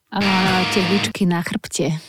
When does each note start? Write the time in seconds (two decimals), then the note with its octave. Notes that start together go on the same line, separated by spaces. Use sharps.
0.21 G#2 A#3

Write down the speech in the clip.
A, tehličky na chrbte.